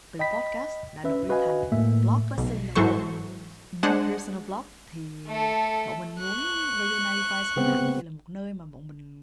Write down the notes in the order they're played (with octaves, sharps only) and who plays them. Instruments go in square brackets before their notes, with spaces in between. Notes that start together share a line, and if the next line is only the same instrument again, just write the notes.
[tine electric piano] D#5 G5 B5 B6
C#4 B4 E5
F#4 B4 D#5 F5 G#5
A2 A3 A#3 E5
[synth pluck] B1
G#2 E3 F#3 A4 C5 C#6
G#3 D4 C5 F#5
[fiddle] A3 A4
C#6 F#6
[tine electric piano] C#3 B3 C4